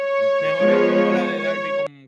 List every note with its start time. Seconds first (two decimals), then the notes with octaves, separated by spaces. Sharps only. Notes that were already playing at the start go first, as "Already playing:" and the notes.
Already playing: C#5
0.61 F3 G#3 B3
1.37 C#5